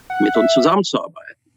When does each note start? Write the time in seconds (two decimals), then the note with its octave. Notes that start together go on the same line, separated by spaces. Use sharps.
0.10 F#5
0.34 E5